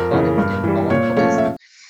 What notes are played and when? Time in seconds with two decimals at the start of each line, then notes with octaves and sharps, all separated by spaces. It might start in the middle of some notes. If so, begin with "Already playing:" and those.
Already playing: F2 A#4
0.11 C#3 E3
0.38 G2
0.64 E3 G3
0.90 A#2 C#5
1.17 F3 A3 C#4 C#5
1.38 E5